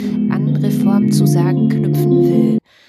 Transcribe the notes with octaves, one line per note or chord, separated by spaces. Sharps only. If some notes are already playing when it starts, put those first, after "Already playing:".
Already playing: G#3 B3
F3
D3
B3
G#3
F3
D3
F4
C4
A3
D3
F4
C4
A3